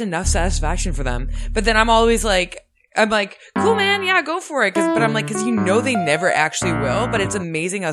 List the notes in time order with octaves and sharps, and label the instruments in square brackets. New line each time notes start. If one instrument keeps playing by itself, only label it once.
[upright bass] D1 D#2
[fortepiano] G2
[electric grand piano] E4
D3
F#4
G#2
F5
A#1
G2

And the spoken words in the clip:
enough satisfaction for them. But then I'm always like, I'm like, cool, man, yeah, go for it. Cause, but I'm like, cause you know they never actually will, but it's amazing how